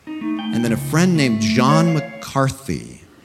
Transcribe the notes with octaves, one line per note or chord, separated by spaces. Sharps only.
D#4
A3
G5
C#2
A3
C#5
F5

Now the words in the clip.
And then a friend named John McCarthy